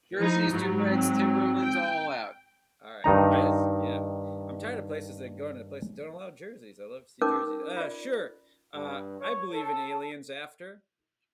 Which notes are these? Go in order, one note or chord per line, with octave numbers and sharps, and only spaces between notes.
F3 D#4 E4
G#2 F#3
C4
G5
G2 D#3 D#4 A#5
C#4 D#4 A#4 D6
F4 D5
G2
C#5
A4